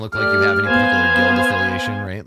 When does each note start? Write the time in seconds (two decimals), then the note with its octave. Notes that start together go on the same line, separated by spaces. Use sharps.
0.12 A3 G4 D5 F6
0.65 B3 C5 F5 G#5